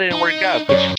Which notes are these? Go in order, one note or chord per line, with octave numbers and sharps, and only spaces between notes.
D#4
F#2 C#5 D5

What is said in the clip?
didn't work out because she's